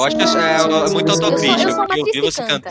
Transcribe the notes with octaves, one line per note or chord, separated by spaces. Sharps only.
D#4
E4
E4
E4
D#4
D#4
G#3
G3
D#3
E3
E3
G#3
A#3
C#4
E4